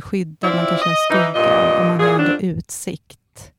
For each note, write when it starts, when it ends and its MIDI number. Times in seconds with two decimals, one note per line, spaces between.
0.44 0.80 60
0.44 0.80 64
0.44 0.80 65
0.44 0.80 74
0.44 0.80 76
0.82 1.07 75
1.10 1.27 52
1.10 1.27 63
1.35 1.93 43
1.35 1.93 46
1.35 1.93 75
1.99 2.14 46
1.99 2.14 68
2.19 2.33 41
2.19 2.33 54
2.19 2.33 60
2.19 2.33 62